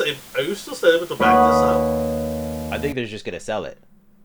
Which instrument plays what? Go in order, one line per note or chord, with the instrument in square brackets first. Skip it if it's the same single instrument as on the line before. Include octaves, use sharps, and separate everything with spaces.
[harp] D#2 B4 C#5 F#5 D#6